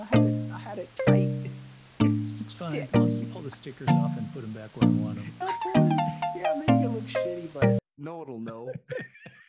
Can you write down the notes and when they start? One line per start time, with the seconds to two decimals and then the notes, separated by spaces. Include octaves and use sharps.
0.13 A#2 A3 D4 C5 D#5
0.99 C5
1.07 C3 G3 D4 A#4 D5
2.00 A2 A3 D4
2.94 A#2 G3 A#3 D4 A#4 D5
3.87 D3 F3 A#3 F5 A5
4.81 A#2 F3 A#3 D4
5.48 A#5
5.61 A5
5.74 D#3 G3 A#3 D4 D#5 G5
5.91 G5
5.98 F5 A5
6.22 F5 A5
6.44 D#5 G5
6.68 A#2 A3 C4 D5 F5
7.15 C5 D#5
7.62 A#2 G3 A#4 D5